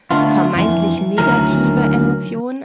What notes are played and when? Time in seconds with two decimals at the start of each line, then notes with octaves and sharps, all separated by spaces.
0.11 D3 A3 B3 F4
0.55 F2 E3
1.18 D2 D#3 E3 F#3 A#4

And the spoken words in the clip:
vermeintlich negative Emotionen.